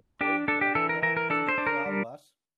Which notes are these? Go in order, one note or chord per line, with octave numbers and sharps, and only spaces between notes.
D4 G4
D4 A4
G4
E3 A4
A#4
E3 A#4
A#4
D4 A4
C5
D4
A#4
G3